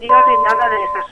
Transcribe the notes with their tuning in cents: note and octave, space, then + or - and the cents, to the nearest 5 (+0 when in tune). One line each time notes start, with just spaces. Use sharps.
D5 +0 C6 -30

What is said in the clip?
Dios ni nada de esas